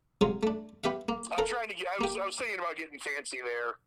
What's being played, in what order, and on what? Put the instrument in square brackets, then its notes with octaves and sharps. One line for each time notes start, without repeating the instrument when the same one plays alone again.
[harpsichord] C3 F#3 G#3 F4
A3 D4
B3 G4 E5 F5
A#3
A4 A#4 F5
A#3 G4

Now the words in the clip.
I'm trying to get. I was, I was thinking about getting fancy there.